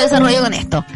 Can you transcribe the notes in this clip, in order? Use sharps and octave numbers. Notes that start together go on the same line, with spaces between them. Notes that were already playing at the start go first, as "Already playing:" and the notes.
D5
E3 G3 C4 C#5